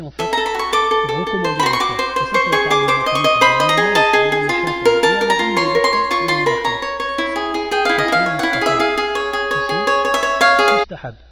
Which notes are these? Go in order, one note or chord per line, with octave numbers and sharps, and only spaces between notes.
A4 E5
A4 A#5
B5
F#4 C#6
A4 D6
A4
A4
A4
C5
B5
F#4 C6
C#6
F#4 D6
C5
C5
C5 C#6
G#4 C#6
G#4 D6
C5 D6
D#5
C#6
D#5
C5 B5
D#5
A#5
G#4
D#5 A5
G#4
G#4
F4
F4
A#4
A#4 A5
A#4
A#5
F4
C#5 C6
A#4
C6
C#5
F4 C#6
F4 C6
A#4 B5
C#5 A#5
C#5
C#5
E4
G#4
G#4
G#4 G5
E4 F5
D#5
E4 F5
C#5
E4 F#5
F5
G#4 E5
G#4 F5
G#4
C#5
G#4
C#5
G#4
C#5
C#5
E5
C#5
C#5 F5
G#4
F5